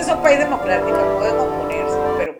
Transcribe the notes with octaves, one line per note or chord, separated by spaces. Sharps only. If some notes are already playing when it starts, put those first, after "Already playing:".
Already playing: E2 D3 F3
F5
F5
G2 E3 G3 D5
A#4
A4
E4
G4
A4
F2 D3 G3
A4
C5
D5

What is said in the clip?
es un país democrático, pueden oponerse, pero